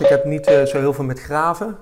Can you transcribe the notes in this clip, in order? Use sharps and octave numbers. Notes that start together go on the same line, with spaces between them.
C#5
C#5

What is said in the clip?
Ik heb niet zo heel veel met graven.